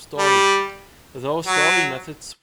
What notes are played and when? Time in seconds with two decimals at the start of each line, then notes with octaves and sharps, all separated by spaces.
0.18 G3
1.46 F#3